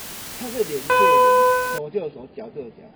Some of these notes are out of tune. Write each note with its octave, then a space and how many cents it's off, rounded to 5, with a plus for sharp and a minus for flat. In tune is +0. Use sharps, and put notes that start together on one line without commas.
B4 +30